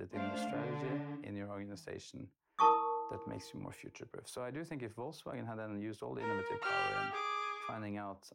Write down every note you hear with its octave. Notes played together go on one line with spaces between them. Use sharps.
A3 D4 C5 F5
D3 D4
E4 A#4 A5 C#6 D#6
A#4
G4 F6
G#4 D6